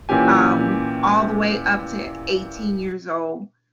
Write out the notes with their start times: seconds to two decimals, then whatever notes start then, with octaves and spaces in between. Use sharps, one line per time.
0.09 A#2 E3 C#4 G4 G#5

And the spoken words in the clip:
um, all the way up to 18 years old.